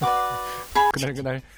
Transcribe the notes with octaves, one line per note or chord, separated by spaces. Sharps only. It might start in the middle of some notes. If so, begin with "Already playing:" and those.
F#4 B4 D5 D6
G#4 B5